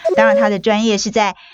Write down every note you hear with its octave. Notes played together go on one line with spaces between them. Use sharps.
E5
F#4
C#5